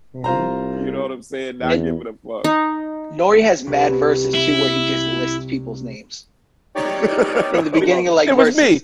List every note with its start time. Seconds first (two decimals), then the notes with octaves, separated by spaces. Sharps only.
0.24 C2 F4 C5 A#5
1.61 E2
2.44 D#4
3.67 C2 B4
4.35 E4
6.75 D#4 G4 C#5 D5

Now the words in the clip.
hmm You know what I'm saying? Not And- giving a fuck. Nori has mad verses too, where he just lists people's names from the beginning of like it was verses.